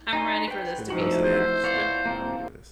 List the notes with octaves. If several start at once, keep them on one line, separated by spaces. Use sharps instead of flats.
D4 D#4 F#4 G#5 C6
B4 G5
A2 C3 F3 D#4 F#4
C5 E5
B3 F4 C#5 D5
A#3 C4 F4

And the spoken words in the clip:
I'm ready for this to be close to over. end. Yeah. Why are we doing this?